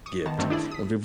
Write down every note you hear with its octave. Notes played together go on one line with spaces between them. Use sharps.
C#6 D#6
D#3 B3 A5
G2 D3 D#3 A3 C4
D4 E4 G#4 D5
D#6 B6